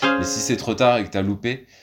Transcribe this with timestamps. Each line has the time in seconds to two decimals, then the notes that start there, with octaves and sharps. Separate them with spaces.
0.02 C#4 G#4 C5 F5